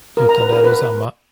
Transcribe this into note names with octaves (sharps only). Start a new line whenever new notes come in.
A#4
A#5
B4
A#4
B4